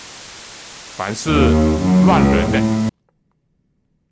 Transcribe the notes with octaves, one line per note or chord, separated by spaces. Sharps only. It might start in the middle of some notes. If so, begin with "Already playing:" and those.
D#2
F#2
C#2
A2